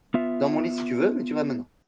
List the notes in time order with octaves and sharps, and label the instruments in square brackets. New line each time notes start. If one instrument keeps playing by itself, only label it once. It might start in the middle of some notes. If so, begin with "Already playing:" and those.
[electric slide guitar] B3 F4 E5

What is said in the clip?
Dans mon lit si tu veux, mais tu vas maintenant.